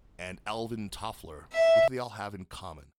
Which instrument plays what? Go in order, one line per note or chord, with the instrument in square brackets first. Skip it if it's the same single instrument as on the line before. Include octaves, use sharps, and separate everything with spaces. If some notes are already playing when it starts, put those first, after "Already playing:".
[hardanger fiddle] E5